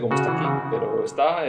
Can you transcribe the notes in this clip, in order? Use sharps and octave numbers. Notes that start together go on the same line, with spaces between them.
C#3 F#4
E3
C#3